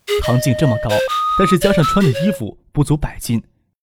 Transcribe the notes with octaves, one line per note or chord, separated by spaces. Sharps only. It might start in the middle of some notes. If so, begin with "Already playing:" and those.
G#4
D#5
C5
D#6
D5
E6
G4
C#5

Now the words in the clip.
唐静这么高，但是加上穿的衣服不足百斤，